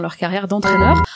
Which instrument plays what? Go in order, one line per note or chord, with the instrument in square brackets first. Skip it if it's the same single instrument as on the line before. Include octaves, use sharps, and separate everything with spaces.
[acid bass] G3 [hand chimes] B5 F6 C7
[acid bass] E2